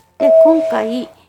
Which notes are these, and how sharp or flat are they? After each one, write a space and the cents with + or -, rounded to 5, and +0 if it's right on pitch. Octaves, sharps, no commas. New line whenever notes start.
C#5 +0 E5 -25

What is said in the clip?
で今回